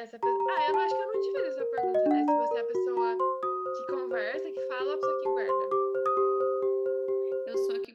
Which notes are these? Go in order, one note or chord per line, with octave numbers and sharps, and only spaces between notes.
G4 A#5
A#5
C5
A#5
G4
A5
C5
G4
C5
A#4
F#5
F#4
D#5
D4 F#5
D5 A#5
A#4
F#4
F#4 A#5
C5 C6
F#4 D#6
C5
F#4
C5
G4
C5
G4
C5 D6
G4 A5
C5 C6
G4 D6
C5
D#6
G4
C5
G4
C5
G4
C5
G4